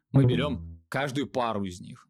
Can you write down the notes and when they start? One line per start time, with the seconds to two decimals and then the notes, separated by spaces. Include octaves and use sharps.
0.15 C#3
0.24 B2
0.32 E2